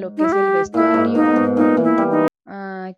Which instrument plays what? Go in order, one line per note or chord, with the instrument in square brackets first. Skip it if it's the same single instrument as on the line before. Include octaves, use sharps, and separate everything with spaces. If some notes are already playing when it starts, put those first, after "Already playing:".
Already playing: [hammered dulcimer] G#2
[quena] D#4
E4
G4
[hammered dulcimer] A#2 [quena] E4
[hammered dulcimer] G#2
[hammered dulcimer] B2 [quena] D#4
[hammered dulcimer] G#2
[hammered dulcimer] A#2 [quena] D#4
[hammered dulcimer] E3
[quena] E4
[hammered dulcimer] G3
[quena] D#4